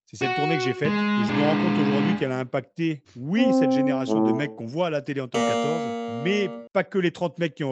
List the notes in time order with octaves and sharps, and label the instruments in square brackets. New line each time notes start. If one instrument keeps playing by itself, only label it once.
[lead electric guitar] F#4
G#3
G#3 D4
[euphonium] C4
A2
[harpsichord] A#2